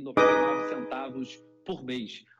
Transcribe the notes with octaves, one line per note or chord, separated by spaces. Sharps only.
D#4 G#4 B4 D#5 D6 D#6